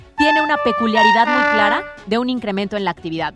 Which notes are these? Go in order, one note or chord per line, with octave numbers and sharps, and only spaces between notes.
A5
D5
A#5
D4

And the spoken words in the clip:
tiene una peculiaridad muy clara de un incremento en la actividad.